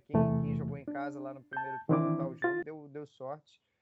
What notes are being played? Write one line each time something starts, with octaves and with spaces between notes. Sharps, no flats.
E2 C3 E3 A3
D4
A5 G6
D#3 E3 C4 D4 E4 D6
F4 A6